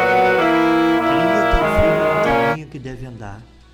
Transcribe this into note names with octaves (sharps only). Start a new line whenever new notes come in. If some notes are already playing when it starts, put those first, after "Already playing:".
Already playing: A#2 F#3 B3 F#4
E3 A#3 E4
A#2 A#3 E4
F#2 D#3 G#3
A#2 A#3 C#4